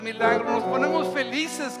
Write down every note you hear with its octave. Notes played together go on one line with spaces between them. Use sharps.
G2 F3 A3 G#4 A4 F5
F#2 A#3 C#4 A4 D5 A5
C3 F#3 F#5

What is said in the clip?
milagros, nos ponemos felices